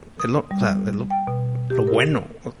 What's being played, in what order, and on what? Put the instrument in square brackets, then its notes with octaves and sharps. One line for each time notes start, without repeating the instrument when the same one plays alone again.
[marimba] D#6
G3
G5
B2
G4
A#4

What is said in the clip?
es lo, es lo, bueno.